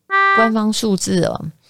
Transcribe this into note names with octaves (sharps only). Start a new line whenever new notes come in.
G4